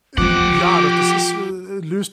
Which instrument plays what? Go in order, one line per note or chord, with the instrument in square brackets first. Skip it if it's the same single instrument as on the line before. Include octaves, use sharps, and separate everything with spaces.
[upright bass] F3 C4 [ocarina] F4 [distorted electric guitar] G4 F#5 [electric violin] D6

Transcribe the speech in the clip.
Äh, ja, das, das ist, äh, löst